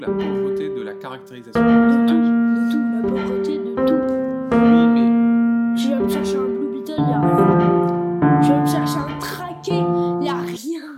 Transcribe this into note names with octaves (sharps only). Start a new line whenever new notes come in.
G3
A#3
G3
C4
A#3
G3
D3
F3
G3
F3
D3
F3